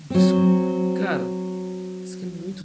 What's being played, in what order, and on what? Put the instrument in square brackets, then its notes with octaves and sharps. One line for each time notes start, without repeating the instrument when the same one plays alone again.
[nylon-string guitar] F#3 C4